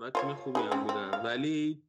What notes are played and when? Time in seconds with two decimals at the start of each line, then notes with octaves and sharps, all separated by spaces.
0.15 F4 C5 C#5
0.55 D#4 G#4 B4
0.72 C4 C#4
0.89 C4
1.13 F5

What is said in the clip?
و تیم خوبی هم بودن. ولی